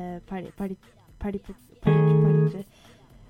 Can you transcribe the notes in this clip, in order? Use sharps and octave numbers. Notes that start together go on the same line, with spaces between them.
D#3 A3 G#4 A4